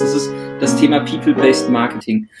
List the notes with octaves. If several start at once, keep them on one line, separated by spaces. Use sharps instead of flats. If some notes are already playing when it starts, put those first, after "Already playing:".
Already playing: C#3 G#3 C#4 G#4 B4
B2 A#3 C#4
G3 B3 D#4 A#4 C#5